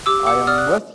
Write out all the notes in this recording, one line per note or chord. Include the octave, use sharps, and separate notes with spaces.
G4 D6 E6
F#5 D6 E6
D5 D#6 F6
F#6